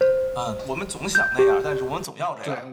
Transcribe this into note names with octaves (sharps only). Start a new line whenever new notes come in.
C5
G6
G4